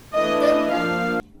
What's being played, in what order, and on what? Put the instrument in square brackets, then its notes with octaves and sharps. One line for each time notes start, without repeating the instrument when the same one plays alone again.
[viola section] E3 A3 D4 D#5
D#5
F3 A#3 D4 F5